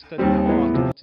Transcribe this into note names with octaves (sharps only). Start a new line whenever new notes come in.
D#2 D#3 G3 C4
A2 E3 G#3 B3
C3 F3